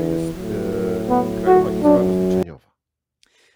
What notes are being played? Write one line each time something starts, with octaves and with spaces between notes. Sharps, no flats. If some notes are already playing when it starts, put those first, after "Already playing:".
Already playing: E2 E3
F#3
A2
B3
F#4
F#2 F#3 D4